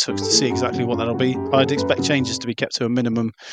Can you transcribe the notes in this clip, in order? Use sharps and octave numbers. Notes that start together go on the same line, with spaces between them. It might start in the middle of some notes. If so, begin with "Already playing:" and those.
G2 G4
A4
E3 A3 G#4
F#2 F#4
C#3 F#3
F#2 F4
C#3 F#3 F#4
F#2 G4
G#4
A4
C#3 F#3 G#4
A4
F#2 B4
C#3 F#3
F1